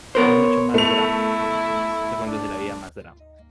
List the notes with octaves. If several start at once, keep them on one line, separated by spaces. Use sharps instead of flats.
B3 A#4 C5 C#5
A3 E4 F7
D4